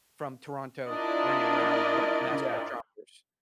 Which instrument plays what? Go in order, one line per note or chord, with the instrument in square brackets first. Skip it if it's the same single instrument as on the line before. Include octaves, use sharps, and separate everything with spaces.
[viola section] D4 E4 F4 A#4 D5 D#5